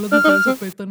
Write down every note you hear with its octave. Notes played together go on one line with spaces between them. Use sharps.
D4 F6
D#4
D4
C4